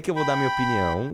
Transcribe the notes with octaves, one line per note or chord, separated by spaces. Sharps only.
G5 B5